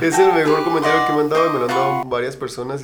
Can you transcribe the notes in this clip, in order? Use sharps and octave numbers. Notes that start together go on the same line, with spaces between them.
F#4 A4 G5
G4 G#4 B4 G#5
D5 D#5 F#5 C6
C5 D#5 D6
F4 F#5 B5 C#6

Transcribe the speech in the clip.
Es el mejor comentario que me han dado y me lo han dado varias personas